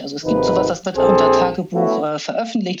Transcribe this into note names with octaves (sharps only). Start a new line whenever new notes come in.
G#1 C3 D#3 F3 D#4 B4
A#1 C4 G#4 A4 C5
A3 B3 C#4 E4 F#4